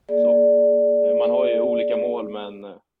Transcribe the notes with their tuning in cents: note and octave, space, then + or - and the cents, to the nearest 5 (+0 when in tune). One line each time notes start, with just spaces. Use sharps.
A#3 +25 G#4 +20 D5 +0